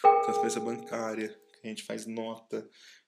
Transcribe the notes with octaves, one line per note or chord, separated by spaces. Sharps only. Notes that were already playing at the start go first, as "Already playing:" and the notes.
G#4 A#4 G5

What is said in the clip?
transferência bancária, a gente faz nota,